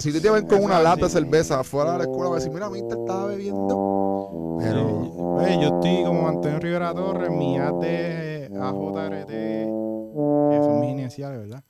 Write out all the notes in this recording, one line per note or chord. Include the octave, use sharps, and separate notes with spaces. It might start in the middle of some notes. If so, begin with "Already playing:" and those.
E2
C3
A#2
G2
E2
F2
F2
G2
A2
D3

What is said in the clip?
Si te ven con Eso una lata de cerveza fuera de la escuela, va a decir, mira, Mister estaba bebiendo. Pero... Sí, pues, yo estoy como Antonio Rivera Torres, mi ad AJRT, que son mis iniciales, ¿verdad?